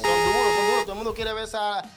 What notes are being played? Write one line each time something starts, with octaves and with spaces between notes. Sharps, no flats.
G#4 A#5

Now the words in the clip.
Son duros, son duros. Todo el mundo quiere ver esa